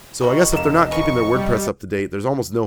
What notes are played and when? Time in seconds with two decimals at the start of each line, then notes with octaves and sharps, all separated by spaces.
0.21 D#3 G3 F#4 D#5
0.52 F1 A#3 E7
0.91 C#3 B3 A#4 C#6
1.34 G3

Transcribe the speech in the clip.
So I guess if they're not keeping their WordPress up to date, there's almost no